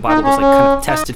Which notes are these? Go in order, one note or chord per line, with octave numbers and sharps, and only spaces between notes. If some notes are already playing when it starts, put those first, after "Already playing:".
D#4
C#4
C#4
D#4